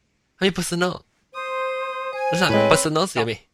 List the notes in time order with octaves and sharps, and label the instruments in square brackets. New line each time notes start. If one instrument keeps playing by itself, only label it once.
[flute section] C5 [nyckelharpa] D#6
[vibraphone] C5 [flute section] G#5
[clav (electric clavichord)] A2 G#3 [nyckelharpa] C4 B4 [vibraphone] C#5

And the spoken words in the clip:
系 personal，你想 personal 是咩？